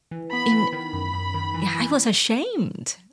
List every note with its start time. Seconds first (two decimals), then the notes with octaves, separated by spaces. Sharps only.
0.11 E3
0.32 B3 B5
0.52 E3
0.73 D#3 B5
0.93 F#2
1.13 F#2
1.34 D#3
1.54 E3
1.75 E3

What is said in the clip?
in, ja, I was ashamed.